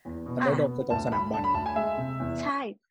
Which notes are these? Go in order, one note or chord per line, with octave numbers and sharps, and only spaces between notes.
E2
B2
B2
B3
D2 A5
D2 B5
D3 A5
B5
D2 A5
G#5
G#3 E5
C3
E2